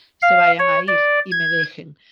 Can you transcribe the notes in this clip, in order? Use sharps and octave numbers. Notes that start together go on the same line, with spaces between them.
F5
C#5
D5
G#6